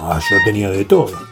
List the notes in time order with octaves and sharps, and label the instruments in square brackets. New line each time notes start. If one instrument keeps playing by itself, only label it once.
[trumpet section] A#5